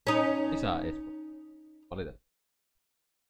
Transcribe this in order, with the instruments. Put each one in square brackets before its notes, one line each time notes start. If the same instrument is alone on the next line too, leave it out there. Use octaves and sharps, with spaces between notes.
[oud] C#4 D#4